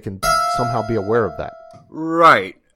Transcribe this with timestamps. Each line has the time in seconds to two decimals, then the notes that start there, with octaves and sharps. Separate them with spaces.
0.23 E5 F5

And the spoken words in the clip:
can somehow be aware of that. Right.